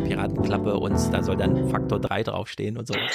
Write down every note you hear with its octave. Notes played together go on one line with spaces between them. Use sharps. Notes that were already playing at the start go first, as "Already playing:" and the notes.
Already playing: G1 F#2 E3 G3
G2 F#3 A3
E2 B2 A3
C2 C3 D#3 F#3 C4